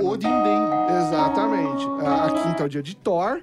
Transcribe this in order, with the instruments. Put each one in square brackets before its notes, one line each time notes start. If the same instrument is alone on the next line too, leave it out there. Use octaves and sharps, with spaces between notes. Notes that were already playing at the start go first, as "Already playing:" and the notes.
[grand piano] D#4 [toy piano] F#5
[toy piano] F#5
[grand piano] D#4
[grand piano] C#4 [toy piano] A#5
[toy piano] C#6
[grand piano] C#4
[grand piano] D#4 [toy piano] G#5
[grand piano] E4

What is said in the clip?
Odin Day, né? Exatamente. A, a quinta é o dia de Thor.